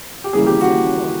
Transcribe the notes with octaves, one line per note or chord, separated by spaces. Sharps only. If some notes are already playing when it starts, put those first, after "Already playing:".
G4
D#2 C#3 E3 G3 A#3 G#4
G4
F#4